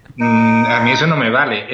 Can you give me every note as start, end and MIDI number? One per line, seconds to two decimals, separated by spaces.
0.20 0.99 63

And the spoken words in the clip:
Mm, a mí eso no me vale.